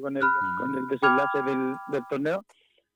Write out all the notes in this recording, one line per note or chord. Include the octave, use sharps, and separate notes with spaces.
B5 F6 F#6
G5 B5 D6 F6 G#6 F7